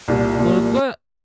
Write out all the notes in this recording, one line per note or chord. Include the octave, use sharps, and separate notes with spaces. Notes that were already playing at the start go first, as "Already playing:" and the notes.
C2 A#2 G3
C2 A#2 G3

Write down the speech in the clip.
Menurut gua